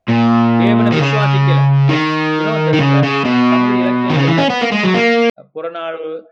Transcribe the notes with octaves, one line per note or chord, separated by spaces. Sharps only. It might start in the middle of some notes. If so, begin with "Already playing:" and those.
A#2
D#3
C#3
D#3
D#3
C#3
C#3
B2
D#3
C#3
E3
C#4
B3
A#3
G#3
F#3
A#3